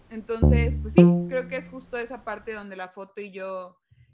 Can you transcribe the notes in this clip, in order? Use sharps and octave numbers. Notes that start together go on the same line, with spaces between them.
D2
F3